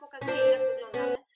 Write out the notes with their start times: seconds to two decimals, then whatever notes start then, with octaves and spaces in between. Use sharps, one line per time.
0.21 C#4
0.28 C4 D4
0.94 B3 C#4